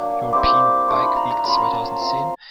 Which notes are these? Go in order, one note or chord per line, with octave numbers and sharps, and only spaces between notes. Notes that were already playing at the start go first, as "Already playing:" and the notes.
Already playing: F#3 A#3 D4
G3 C4 E4 D6
A3 D4 F4 C#6
B5
A#5
A#5
F#3 A#3 C#4 F4 B5
A#5
A5
A#5
A3 C4 F4